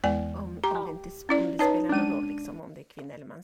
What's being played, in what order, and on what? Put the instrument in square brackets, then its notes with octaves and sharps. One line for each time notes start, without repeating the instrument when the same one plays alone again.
[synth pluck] E2 [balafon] G#3 D5 G#5
[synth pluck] G4 [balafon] A#5
[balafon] C#4 E4 D5
[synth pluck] D#4 [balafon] B4 C#5 A5
[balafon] G#3 C#4 [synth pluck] D4 D#7